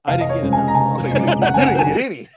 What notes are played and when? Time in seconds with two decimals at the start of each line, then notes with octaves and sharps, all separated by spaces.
0.08 F1 F5
0.21 D#5
0.29 C#5
0.42 F2 C#3 G#3
0.53 G#5
0.68 A#5
0.74 F1 G#5
1.09 F2 C#3 G#3
1.41 F#1 F#5
1.54 G#5
1.67 F#5
1.75 D#3 F#3 G#5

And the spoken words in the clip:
I didn't get enough. I was like, you didn't get, you didn't get any.